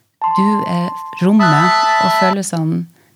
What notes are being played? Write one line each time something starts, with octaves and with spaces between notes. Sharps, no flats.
A5 C6
E5 A5 B5 D#6 F#6